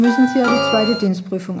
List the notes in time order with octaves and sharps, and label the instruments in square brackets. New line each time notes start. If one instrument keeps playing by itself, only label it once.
[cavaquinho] B4 G5
[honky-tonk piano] G#1 C#4 [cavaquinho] G#4 D6 [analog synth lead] F6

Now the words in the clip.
müssen Sie ja die zweite Dienstprüfung